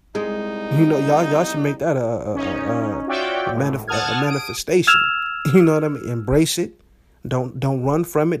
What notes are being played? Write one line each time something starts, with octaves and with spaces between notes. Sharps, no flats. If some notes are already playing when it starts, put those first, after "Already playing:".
C2 G#3 D#4
C#4 D#4
F4 F#4 C#5 D5 E5 G5
G#1 A2
F#5 A5 D#6 F6 G#6
D#6 D7
E6 F6 G#6 E7 F7